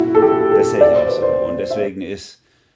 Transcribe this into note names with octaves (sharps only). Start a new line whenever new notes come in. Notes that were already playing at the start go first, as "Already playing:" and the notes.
Already playing: E4 F#4
A4
G4
A4
D5
C5
B4
C5
E5